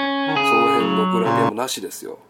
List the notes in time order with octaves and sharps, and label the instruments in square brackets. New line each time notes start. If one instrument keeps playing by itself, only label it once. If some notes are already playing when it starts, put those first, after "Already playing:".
Already playing: [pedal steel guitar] C#4
[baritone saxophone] D#3
[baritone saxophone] C#3 [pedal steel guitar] G#4
[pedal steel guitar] F#3
[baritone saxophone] A#2 [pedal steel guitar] C#3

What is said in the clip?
その辺のグラビアもなしですよ。